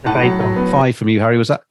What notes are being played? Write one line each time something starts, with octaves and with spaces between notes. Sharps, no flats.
A2 F#5 A5
F#3
F#3
B3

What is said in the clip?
Five from Five from you, Hari, was that?